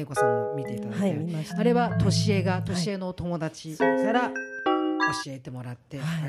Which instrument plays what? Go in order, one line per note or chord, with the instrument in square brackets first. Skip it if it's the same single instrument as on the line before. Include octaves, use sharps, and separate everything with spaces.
[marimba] G#4 B4 D#5 G#5 D#6 F#6
G#3
F3
A2 E3
[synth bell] C4 G#4 C5
G6
D#4 F#4 G5
B5 D6 G#6